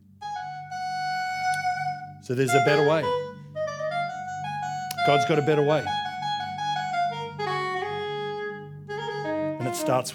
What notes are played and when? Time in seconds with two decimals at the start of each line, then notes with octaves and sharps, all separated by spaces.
0.22 G#5
0.36 F#5
0.71 F#5
2.49 F5
2.67 G#4
2.85 A#4
3.02 B4
3.56 D#5
3.67 D5
3.79 D#5
3.91 F5
4.09 F#5
4.27 F#5
4.44 G#5
4.62 F#5
4.97 F5
5.33 F#5
5.51 G#5
5.69 F#5
5.87 G#5
6.05 F#5
6.22 G#5
6.40 F#5
6.58 G#5
6.76 F#5
6.93 F5
7.11 A#4
7.39 G#4
7.47 F#4
7.75 F#4
7.82 G#4
8.89 G#4
8.98 A#4
9.08 G#4
9.24 D#4
9.60 F4
9.78 D#4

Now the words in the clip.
So there's a better way. God's got a better way. And it starts